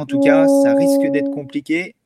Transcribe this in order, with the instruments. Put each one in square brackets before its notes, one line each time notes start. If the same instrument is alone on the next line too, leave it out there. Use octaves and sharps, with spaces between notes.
[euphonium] C#4